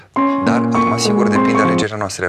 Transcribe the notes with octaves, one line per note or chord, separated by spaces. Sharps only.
C#4 C6
A#2
A#2 C#6
G#3
C4 C6
C#6
F3